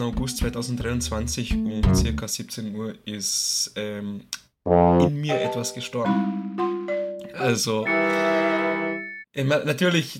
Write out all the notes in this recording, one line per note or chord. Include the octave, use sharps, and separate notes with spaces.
A#3 B3
B3
D#2
A3
F#2 C#3
D2
F2
G4 B4 D#5 G5
D#5 A5
G3 G#3 C4 D#4 E4 B5
F4 F#5 C6
D5
G4 F#5
D#3 E3 G3 E4 G4 E5 A6 C#7